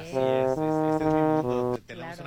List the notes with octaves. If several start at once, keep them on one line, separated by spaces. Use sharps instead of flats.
C3
D#3
D#3
B2